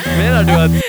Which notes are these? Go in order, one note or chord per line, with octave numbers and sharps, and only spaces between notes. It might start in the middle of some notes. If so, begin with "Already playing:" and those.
E2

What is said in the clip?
menar du att